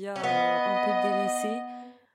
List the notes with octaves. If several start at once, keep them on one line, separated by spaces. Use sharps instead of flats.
C#4
B3 D#5